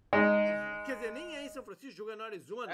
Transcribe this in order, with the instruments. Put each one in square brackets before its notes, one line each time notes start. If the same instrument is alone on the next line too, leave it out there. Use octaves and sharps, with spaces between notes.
[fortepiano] G#3 D#4